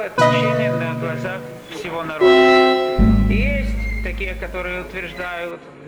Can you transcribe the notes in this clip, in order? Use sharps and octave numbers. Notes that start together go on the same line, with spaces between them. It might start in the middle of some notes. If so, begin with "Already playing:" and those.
B2 D3 A#3 B4 D#5
C4 F#4 E5
G#1 G3 A3